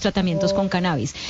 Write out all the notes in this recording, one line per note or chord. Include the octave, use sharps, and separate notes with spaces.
G#3
B2
G3